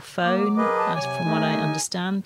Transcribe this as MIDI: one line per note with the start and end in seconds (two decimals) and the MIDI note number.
0.22 1.14 54
0.22 0.45 58
0.22 1.14 86
0.57 0.92 68
0.57 0.82 70
0.57 0.92 71
0.57 0.92 75
0.77 0.93 81
0.96 1.22 48
0.96 1.22 73
0.96 1.79 80
1.24 1.67 57
1.24 1.78 61
1.24 1.77 63
1.24 1.78 67
1.24 1.78 70